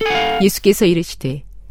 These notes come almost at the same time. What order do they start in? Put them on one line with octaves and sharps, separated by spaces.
A4 G#5 F#5 F5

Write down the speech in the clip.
예수께서 이르시되